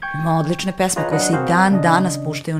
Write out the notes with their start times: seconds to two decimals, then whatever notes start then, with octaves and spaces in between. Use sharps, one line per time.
0.02 G5 C#6 G6 G#6
0.96 F4 G#4 B4 C#5 D#5 A#5
1.11 F#3 D4 B4 D#5 F#5
1.32 C4 F#4 G#4 A#4 C5 F5
1.71 C#3 D4 D#5